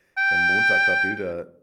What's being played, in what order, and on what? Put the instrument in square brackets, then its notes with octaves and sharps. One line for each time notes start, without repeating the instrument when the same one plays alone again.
[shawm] G5